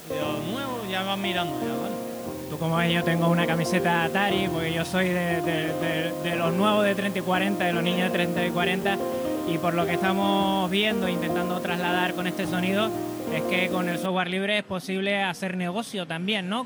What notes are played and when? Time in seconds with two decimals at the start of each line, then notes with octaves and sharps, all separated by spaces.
0.10 C4
0.21 C2 A#2 D#4
1.24 F4
1.37 F4
1.49 D#4
1.62 A#3
1.74 C4
2.26 F1 D#2 D#3
2.76 A#3
2.89 C4
3.02 F4
3.14 D#4
3.26 C4
3.40 A#3
3.52 C4
3.66 F4
3.78 G4
4.03 G4
4.29 F1 D#2 D#3 F4
5.31 F4
5.44 D#4
5.56 D#4
5.68 C4
5.81 D#4
6.32 A#1 A#2 C4
6.45 G4
6.58 D#4
6.71 C4
7.34 D#4
7.47 F4
7.60 C4
7.73 A#3
7.86 C4
7.98 A#3
8.11 F4
8.23 D#4
8.35 D#2 D#3 A#3
8.62 G4
8.82 G4
8.87 F4
9.00 C4
9.12 C4
9.25 D#4
9.35 C4
9.45 D#4
9.81 G4
9.89 F4
10.06 F4
10.22 D#4
10.40 D#2 D#3
10.91 A#3
11.03 C4
11.15 D#4
11.29 F4
11.42 F4
11.67 G4
11.86 D#4
11.92 F4
12.18 D#4
12.43 A#1 A#2 D#4
12.56 F4
12.69 G4
12.81 F4
12.94 D#4
13.20 C4
13.27 A#3
13.34 C4
13.45 F4
13.71 D#4